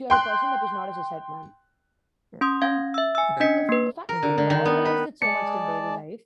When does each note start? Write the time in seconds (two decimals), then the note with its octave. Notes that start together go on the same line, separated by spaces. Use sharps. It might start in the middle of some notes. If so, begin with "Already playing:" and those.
0.10 G5 C6 F#6
2.41 C#4 C6 D#6
2.62 C#4 F5 G#6
2.94 E5 E6
3.15 G#5 E6
3.40 C#4 D4 D#5 B6 C#7
3.69 A#3 B4
4.09 A#4
4.23 D3
4.38 D3
4.50 D#3
4.65 B3
4.85 B4
5.22 G#3 D5 A5 C#7